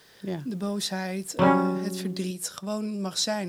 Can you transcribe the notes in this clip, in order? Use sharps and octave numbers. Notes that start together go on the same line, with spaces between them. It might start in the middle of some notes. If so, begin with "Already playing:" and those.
F#3 G3 C#4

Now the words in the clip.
Ja. De boosheid, uh, het verdriet gewoon mag zijn.